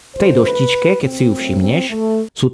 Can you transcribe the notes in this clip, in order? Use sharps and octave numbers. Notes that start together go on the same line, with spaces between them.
F#2 D3 A3 C5
B4
C4
F#2 F#3 A3
C4
A3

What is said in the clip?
V tej doštičke, keď si ju všimneš, sú